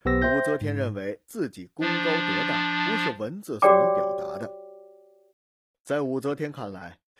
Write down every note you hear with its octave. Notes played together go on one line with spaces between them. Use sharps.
B1 B3 G4 C5 E6 A#6
C5 E5 G5 G6 A#6
G#2
F3 D4
F#4 G4 C#5 D5 G5 D6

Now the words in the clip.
武则天认为自己功高德大，不是文字所能表达的。在武则天看来，